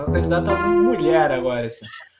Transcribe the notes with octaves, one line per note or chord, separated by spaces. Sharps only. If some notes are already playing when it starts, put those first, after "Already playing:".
E2
F4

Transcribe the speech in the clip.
Uma candidata mulher agora, assim.